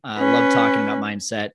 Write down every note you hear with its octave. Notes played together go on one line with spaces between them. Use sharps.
C#4 B4